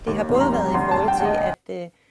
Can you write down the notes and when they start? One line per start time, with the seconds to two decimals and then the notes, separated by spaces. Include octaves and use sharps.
0.07 D#2
0.29 F1
0.35 C6
0.40 A#5
0.52 G3
0.74 D2 C6
0.91 A5
0.97 D2
1.08 G5
1.20 D2 D#5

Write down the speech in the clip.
Det har både været i forhold til, at øh,